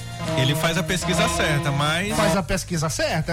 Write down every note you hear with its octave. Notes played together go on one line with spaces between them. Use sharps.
E3
D#3
E3
D#3
E3
D3
D#3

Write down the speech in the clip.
Ele faz a pesquisa certa, mas. Faz a pesquisa certa.